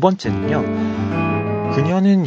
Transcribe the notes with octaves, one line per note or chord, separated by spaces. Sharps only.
G2
A3
A3
A3
G2
E3
G#2
G#3
E3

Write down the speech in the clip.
번째는요, 그녀는